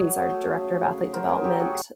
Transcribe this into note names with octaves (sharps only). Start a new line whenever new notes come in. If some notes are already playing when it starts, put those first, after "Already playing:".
Already playing: F#3 F#4 G#4
A3
C#3
C#3
F#3 A#4 C5
G#4 A#4
A3 G4 A4
F#4 G#4